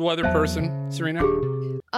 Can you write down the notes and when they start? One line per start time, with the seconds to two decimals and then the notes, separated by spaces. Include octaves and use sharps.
0.23 E2 F#3 B3 C5 E5 A5
0.60 C#3
1.20 D#1 D4 G4 G#4 D6
1.42 C3